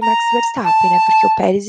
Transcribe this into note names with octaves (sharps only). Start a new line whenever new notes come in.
A#5
A5